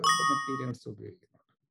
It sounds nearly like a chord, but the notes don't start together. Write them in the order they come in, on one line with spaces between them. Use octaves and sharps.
C#6 D#6 A#6